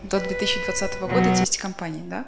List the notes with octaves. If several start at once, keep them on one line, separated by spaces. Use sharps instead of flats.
B4
B2 F#3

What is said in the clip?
до 2020 года 10 компаний, да?